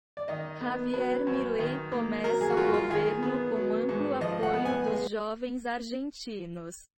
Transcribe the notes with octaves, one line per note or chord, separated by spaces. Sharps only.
D5
D#3 D#5
B3
F#3 B4
F#2
D#3
A#3
F#3 A#4
G#4
F#4
F#2 F4
F4
D#3 G#4
B3
F#3
G#2
F3 D#5
F#5
B3
G#5
G#3